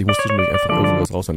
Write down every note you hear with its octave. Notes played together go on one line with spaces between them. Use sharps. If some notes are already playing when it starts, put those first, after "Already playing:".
D5
C#5
C#5
D5
D5
D3 F3 A3 D5
D5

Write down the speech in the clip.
Ich muss zwischendurch einfach irgendwie was raushauen.